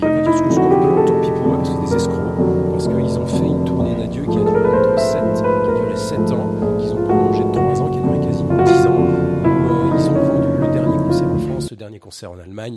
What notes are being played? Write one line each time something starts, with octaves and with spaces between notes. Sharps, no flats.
F1 D#4
E4
F2 D3 F#3
F#4
G4
G#4
F1 A4
F2 D3 F#3
F1 A#4
F2 D3 F#3
F1
F2 D3 F#3
A#1
G#2 F3 A3
G#4
A4
A#4
B4
A#1 C5
E5
G#2 F3 A3
B4
A#1 A#4
G#2 F3 A3
A#1 G#4
F4
G#2 F3 A3 F#4
F#1 F#4
F2 D3
F#1 F4
F#4
F4
F2 D3
F#1 E4
E4
E4
F2 D3 D#4
C#4
F#1
D#4
F2 D3 E4
F4
D2